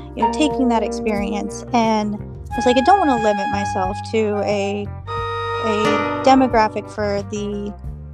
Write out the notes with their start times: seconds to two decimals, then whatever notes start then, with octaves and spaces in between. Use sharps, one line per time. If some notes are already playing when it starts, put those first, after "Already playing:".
0.20 A#3 D5 A#5
2.51 G#5
4.32 G5
5.08 A#4 D#6
5.85 B2 D4